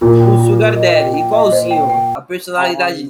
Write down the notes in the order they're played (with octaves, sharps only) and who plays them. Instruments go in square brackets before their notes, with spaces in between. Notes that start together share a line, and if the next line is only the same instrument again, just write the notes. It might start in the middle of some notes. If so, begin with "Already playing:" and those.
[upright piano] A#2 [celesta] F4
[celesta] G5
F4
F4
D#5
G5
G5
D#5
C5
G5
G5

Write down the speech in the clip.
um sugar daddy, igualzinho. A personalidade Ai.